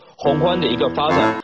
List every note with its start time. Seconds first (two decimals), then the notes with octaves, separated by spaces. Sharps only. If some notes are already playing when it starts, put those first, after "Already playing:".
0.24 E2
1.09 F2
1.19 A2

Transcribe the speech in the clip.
宏观的一个发展。